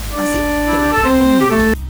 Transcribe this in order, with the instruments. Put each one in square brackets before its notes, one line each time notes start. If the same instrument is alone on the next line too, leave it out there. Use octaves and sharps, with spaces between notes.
[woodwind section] D4 D5
E4
G4
A4
C4 C5
G4
A3 A4